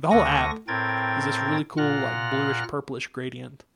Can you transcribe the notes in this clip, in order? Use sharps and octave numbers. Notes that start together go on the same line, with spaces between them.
D2 D3 C#6 D#6 A#6
A2 C4 A#4 G5 G#6 A6
A#2 F4 F#5 F6 F#6 A#6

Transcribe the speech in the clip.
The whole app is this really cool like bluish purplish gradient.